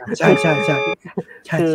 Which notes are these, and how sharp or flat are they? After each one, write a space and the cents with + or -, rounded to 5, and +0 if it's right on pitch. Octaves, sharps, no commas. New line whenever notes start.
G#4 +30 C#5 +0 D6 +25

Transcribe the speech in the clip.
ใช่ใช่ใช่ใช่